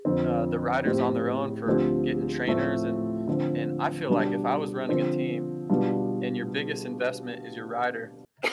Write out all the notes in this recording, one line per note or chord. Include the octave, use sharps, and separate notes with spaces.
F2 D3 F3 C4
A2 F3 C4 G4
D2 D3 F3 C4 G4
A2 F3 A3 C4
D3 F3 C4
B2 G3 D4
D3 F3 C4
B2 G3 D4 F4